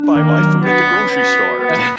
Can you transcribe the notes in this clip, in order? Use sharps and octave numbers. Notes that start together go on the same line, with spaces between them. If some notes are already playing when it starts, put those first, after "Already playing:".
Already playing: D4
D#3 A#3
F#3
B3 F#4
C#4
B3 C#4
F#4
A#3 B3